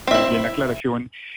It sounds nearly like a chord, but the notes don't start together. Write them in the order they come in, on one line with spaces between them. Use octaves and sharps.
C4 E5 E4